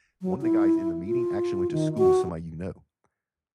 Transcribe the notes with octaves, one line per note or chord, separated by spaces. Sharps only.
F#3
E4
F4
D#3
F#4